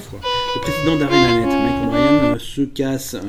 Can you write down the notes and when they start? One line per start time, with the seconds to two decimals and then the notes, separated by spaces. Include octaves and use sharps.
0.23 B4
0.65 C#5
1.09 F4
1.44 C#4
1.91 D4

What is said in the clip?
Parfois. Le président d'ArenaNet, Mike O'Brien, se casse.